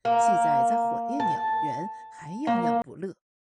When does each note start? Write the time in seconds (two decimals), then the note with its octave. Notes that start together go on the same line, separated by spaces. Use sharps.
0.05 A#3
1.20 A5
2.47 A#3